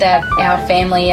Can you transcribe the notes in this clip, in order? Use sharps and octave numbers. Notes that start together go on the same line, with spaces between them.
G#5
F#6
D6
G5